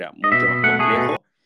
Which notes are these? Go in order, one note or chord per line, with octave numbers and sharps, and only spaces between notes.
D#5
B2 E5
B2
A3 F#5
A3 G#4
B2